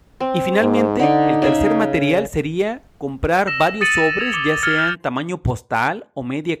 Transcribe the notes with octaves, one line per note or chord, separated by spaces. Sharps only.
C4
G#2
D3 D#4 D5
C#3 G#4 E5
E6 A#6 E7
D#6 A6 C#7 D#7 F#7
E6 G#6 D#7 F7
D6 C#7 G7
E6 F6 G#6 A6 C#7 G7
F6 G6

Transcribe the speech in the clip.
Y finalmente, el tercer material sería comprar varios sobres, ya sean tamaño postal o media